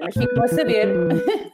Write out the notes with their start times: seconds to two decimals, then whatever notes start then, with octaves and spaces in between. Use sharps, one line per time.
0.15 A2 C5
0.20 B2 B4
0.36 C3
0.51 E3
0.67 F3
0.83 G3
0.95 F3
1.06 E3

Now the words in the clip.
mas ficam a saber